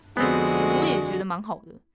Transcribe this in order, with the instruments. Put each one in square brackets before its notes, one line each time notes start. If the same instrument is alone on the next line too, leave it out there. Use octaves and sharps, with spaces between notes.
[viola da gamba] F2 D3 F#4 [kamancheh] G#3 [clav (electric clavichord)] B3 C4